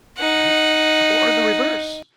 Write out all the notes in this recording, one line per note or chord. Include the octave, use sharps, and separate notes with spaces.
D#4 F#5